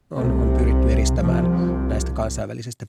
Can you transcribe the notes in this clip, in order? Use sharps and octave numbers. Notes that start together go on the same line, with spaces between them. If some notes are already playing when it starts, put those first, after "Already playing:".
C2 C3 A3
C2 C3 F3